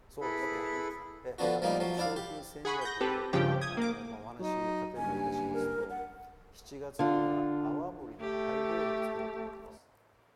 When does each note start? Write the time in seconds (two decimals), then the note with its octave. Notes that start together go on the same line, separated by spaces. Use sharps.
0.21 E4 G#4 A4 B4 B5
1.38 D3 F3 B3 D4 F#4
1.62 F3 G3 A#3 D#4
1.80 F3 F#3
1.97 D4 E4 D5 F5
2.16 G4
2.65 G#4 F#5 B5 C#6
2.81 G6 A#6
3.01 C4 G4 A4 B4
3.33 G2 C#3 F3 G4 G5
3.61 D#6 G#6
3.77 A#3 D6
4.39 F#3 D#4
4.97 F#1 G2 G#5
5.54 A#4
5.90 F#5
6.99 D3 F4
8.20 A3 G4